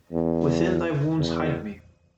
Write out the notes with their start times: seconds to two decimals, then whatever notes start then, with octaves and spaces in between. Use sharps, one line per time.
0.12 E2
1.19 E2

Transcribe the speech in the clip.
Within thy wounds hide me.